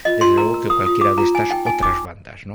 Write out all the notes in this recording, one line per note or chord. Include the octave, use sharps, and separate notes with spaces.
F4 D#5
F4 C6
A#4 A#5
A#4
A#4 D#6
F4 D#6
F4 D6
F4 A#5
D#4 G#5
D#4 G5
D#4 G#5
D#4 D6